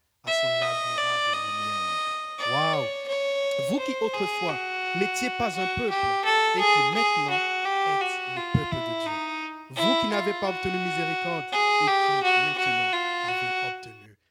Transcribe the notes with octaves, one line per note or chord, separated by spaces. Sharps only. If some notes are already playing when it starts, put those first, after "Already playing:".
E5
D#5
D5
D#5
D5
C#5
C#5
C5
G#4
F#4
F#4
G4
A4
G#4
G#4
F#4
G4
F#4
F4
E4
D#4
E4
F4
F#4
G#4
G4
F#4
F#4
F4
F#4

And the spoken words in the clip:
à son admirable lumière. Waouh! Vous qui autrefois n'étiez pas un peuple et qui maintenant êtes le peuple de Dieu. Vous qui n'avez pas obtenu miséricorde et qui maintenant avez obtenu